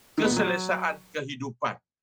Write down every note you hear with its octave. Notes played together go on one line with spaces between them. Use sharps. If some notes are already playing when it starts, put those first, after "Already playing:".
D#3
B3
A#2
F#3